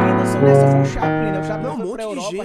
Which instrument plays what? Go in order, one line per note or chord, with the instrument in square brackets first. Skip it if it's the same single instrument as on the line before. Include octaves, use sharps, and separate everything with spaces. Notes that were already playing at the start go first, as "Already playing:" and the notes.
Already playing: [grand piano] A2 F#3 B3
[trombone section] C#3
[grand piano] D#3